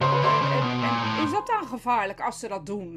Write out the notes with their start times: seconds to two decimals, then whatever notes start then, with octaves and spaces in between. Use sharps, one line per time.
0.01 C#3 C5
0.12 B4
0.22 D3 C5
0.42 C#3
0.62 B2
0.82 A#2
1.02 A2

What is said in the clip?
ehm, en, en is dat dan gevaarlijk als ze dat doen?